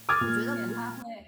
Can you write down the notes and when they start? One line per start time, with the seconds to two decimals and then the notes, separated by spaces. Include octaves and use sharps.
0.09 D6 D#6 F6 G#6 A6
0.21 A#2